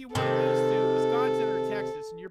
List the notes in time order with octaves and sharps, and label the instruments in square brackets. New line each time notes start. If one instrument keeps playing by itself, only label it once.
[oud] C3 D#3 [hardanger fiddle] A4